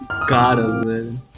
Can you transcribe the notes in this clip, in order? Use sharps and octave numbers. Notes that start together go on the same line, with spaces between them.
F6
D#6
C2 D6
C3 F3 A#3